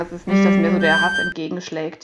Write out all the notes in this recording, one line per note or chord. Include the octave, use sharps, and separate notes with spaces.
G3
G6